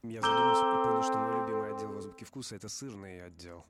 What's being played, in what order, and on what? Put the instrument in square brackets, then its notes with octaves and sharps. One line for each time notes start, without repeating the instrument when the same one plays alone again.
[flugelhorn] C4 [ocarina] A4 [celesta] A#5 G7 [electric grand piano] D6 E6 G6